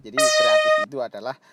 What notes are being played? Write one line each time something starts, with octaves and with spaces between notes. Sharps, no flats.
D#5